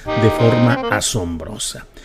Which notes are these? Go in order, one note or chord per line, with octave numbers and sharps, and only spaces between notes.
D#4 G4
C4 D#4
C#4
C4
A#3
C4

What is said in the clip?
de forma asombrosa.